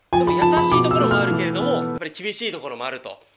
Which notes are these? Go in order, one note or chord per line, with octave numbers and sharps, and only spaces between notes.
F3 G#5
B5
F3 A5
B5
B2 D6
E6
A3
F6
E3
B3